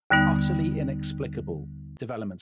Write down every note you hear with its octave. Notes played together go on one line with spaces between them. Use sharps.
D#2 D3 G3 B3 D#4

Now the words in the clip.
utterly inexplicable development.